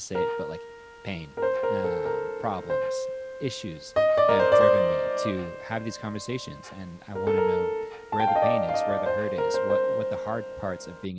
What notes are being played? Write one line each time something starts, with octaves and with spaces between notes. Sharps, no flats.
A#4
A#4
C5
A#4
A4
A#4
C5
D#5
D5
A#4
C5
D5
C5
A#4
A4
A#4
A5
G5
F5
D#5
D5
F5
D#5
D5
C5
A#4
C5
C5